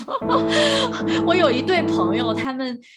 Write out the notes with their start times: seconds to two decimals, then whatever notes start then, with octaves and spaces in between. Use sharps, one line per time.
0.21 G#2 E3 A3
0.99 G#2 E3 A3
1.77 G#2 E3 A3